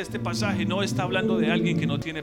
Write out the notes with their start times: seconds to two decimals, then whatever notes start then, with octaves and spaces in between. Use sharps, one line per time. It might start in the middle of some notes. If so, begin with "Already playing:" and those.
0.09 A2
0.13 A#2
0.28 A2
0.41 G2
0.55 A2
0.69 A#2
0.83 A#2
0.91 C3
0.97 D3
1.08 A#3
1.19 A3
1.29 F3
1.40 E3
1.54 E3
1.69 D3
1.75 A2
1.82 A#2